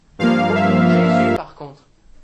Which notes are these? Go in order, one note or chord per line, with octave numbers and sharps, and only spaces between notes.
G2 F3 A#3 F5
E5